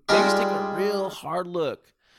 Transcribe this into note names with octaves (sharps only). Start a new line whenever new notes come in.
G3 G#3 D4 D#4 F4 G4